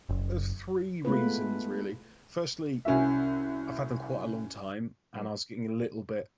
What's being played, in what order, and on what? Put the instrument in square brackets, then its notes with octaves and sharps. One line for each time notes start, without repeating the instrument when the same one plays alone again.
[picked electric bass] F#1
[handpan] G#3 A3 B3 E4 F4 B4
[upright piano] C2 C#4 F#4 E5